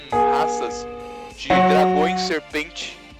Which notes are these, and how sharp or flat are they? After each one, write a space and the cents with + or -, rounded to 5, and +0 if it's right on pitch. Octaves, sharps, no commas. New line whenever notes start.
B3 -45 G#4 +0
F#3 +0 F#4 -10 C#5 -45